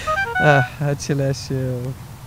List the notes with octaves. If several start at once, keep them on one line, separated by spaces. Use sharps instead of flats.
D#5
G5
A#4
F#5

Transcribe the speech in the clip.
ah, aceleași uh,